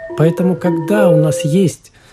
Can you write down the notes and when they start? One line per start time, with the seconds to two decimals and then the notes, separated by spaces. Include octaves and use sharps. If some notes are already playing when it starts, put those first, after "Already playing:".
Already playing: E5
0.10 F4
0.38 B4
0.66 E4
0.94 A4 C5